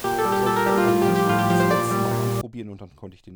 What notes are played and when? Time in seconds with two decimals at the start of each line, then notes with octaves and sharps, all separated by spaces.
0.04 A#2 G4
0.18 A4
0.25 G3
0.32 G4
0.46 A#2 A4
0.56 A#4
0.66 G3 G4
0.78 F4
0.88 A2 F4
1.02 G4
1.08 F3
1.16 G4
1.29 A2 F4
1.39 G4
1.50 F3 G4
1.60 C5
1.70 A#2 D5
1.91 G3
2.11 A#2